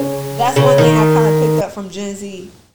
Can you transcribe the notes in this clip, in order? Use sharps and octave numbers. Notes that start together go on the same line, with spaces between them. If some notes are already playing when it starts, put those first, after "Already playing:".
Already playing: C#3
C#3
D#3